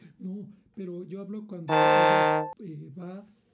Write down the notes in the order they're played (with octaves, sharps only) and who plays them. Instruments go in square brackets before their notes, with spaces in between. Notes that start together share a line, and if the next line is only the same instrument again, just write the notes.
[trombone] D#3 [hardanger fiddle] C5 A5